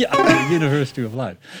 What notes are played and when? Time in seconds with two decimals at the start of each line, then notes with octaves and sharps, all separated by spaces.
0.13 C#5
0.18 G4
0.24 F4
0.29 E4
0.34 G#4